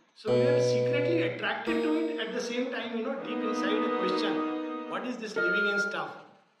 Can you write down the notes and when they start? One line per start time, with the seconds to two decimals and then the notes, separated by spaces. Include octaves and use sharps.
0.28 B2
1.67 A#3
3.16 A#3 B3 D#4
5.36 A4 D#5 F6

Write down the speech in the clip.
So we were secretly attracted to it. At the same time, you know, deep inside a question: What is this living in stuff?